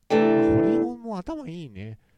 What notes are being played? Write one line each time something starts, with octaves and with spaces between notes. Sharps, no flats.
C3 E3 A3 D4